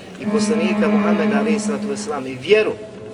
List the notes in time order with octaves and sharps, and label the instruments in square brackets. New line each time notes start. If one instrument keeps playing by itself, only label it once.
[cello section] G#3 A3